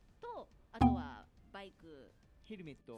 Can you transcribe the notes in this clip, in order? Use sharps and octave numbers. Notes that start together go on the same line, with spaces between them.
D#2 B2 A#3 B3 G5